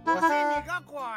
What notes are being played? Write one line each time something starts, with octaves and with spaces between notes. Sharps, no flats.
E4
F#3
E4
D4